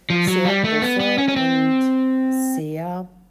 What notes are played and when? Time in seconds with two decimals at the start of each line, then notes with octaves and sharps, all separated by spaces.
0.10 F3
0.28 F#3
0.45 G3
0.64 A3
0.82 B3
1.00 B3
1.18 C#4
1.28 C#4
1.36 C4